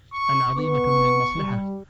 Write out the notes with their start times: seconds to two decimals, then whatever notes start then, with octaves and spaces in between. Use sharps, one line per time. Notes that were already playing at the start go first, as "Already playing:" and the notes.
0.13 C#6
0.57 B3 C#6
1.37 G3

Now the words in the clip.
العظيمة من المصلحة